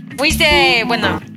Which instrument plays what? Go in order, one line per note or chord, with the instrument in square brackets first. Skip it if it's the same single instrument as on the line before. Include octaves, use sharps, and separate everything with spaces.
[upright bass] D2
[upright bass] F3 [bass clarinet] F4
[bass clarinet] B3
[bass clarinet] F#2 [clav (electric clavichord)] A2 D#3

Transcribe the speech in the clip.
fuiste, bueno,